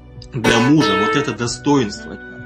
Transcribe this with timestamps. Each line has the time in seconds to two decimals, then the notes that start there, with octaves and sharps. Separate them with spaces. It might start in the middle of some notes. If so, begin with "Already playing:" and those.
0.44 B3 C#4 A4
0.80 D#4 A4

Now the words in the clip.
для мужа. Вот это достоинство.